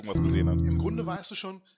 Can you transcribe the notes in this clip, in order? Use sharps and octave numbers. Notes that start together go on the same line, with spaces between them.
E1 E2 C#3 E3